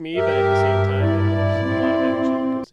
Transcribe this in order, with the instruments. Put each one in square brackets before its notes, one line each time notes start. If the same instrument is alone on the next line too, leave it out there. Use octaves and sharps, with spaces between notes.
[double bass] G2 [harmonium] G4 A#4 E5
[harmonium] E4 D5
[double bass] C4